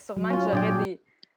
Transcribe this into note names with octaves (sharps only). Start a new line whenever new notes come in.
F#3
C#4 F4
A#2 F#3 D4 G#4 D5 G5